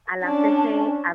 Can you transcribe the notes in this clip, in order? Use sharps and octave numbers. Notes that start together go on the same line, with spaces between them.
C#4 D4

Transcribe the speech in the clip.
a la CFE a